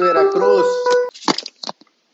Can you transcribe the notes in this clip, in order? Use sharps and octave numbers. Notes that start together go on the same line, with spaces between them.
E6
G4
B4
B4
B4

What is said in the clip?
Veracruz.